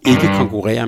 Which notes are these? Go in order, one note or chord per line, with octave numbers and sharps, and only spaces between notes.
C3
G2
D#3
G2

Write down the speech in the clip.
ikke konkurrere